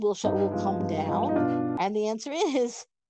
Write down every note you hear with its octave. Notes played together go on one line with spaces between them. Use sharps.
G2 D#4
F3 G#3
G2
F3 G#3
D#4
B2 D4 F4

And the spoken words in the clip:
Will Shaul come down? And the answer is,